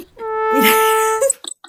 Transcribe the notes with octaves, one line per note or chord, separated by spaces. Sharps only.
A4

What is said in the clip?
イライラ